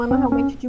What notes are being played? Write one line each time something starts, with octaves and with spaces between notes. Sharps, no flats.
F1 C4
C#4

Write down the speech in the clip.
ano realmente de